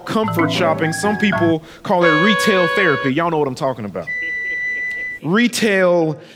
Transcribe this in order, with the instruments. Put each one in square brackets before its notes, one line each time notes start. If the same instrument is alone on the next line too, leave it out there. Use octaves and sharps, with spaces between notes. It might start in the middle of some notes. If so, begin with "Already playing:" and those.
[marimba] A2 E3
[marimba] C4 D4 [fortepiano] B4 [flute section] E5 F5
[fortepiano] G3 A3 [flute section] C#5
[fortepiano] G5 [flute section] G#6
[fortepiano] F#2 G#5
[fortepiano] C#2 E5 C#6 [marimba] A2 F#3
[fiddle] B4 C#5
[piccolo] B6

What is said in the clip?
comfort shopping. Some people call it retail therapy. Y'all know what I'm talking about. retail